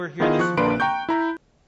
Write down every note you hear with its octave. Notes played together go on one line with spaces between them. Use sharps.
D#3 B3 E4 F4 G#4 D#5
F3 C#6 F#6
A#1 A#3 D4 B4 C6 D7
G5 A#5 C#6 G6
E4 A#5 B5